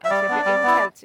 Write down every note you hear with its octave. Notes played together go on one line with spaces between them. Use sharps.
E5
G3 D5
B3 D4
G3
B3 E4